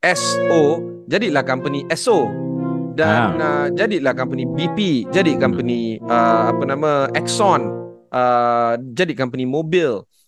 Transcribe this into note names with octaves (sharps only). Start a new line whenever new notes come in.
A#2 F3 C#5
C3 F3
C5
C3 E3 G#4
F4
A#2 F3 E4
C3 E3
C#4
A#2 F3 C4
A#2 F3 E4
A#2 F3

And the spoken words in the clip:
SO jadilah company SO dan uh, jadilah company BP jadi Hmm. company uh, apa nama Exxon uh, jadi company Mobil